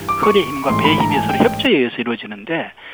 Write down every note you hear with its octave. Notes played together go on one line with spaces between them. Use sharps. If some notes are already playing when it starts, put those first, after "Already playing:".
Already playing: G2 E3 G3
D6
C#6
A1 G#2 E3 A3 C6
B5
A#5
A5
G#5
G5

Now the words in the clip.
허리의 힘과 배의 힘이 서로 협조에 의해서 이루어지는데